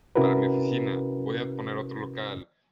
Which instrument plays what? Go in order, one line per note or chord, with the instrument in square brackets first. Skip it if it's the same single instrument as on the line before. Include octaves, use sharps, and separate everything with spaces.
[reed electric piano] C3 C#4 E4 F#4 A#4 B4